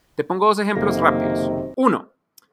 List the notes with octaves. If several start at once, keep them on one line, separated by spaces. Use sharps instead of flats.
F#1 C3 D#3 A3 A#3 A#6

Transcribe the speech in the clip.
Te pongo dos ejemplos rápidos. Uno,